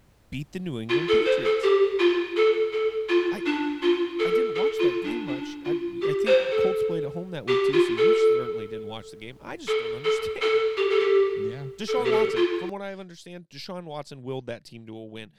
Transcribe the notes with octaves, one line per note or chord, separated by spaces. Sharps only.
F4
A4
C5
A4
G4
F4
A4
A4
F4
D4
F4
A4
A4
F4
D4
D4
F4
G4
C5
A4
G4
F4
A4
A4
A4
A4
G4
A4
G4
A4
G4
A4
F4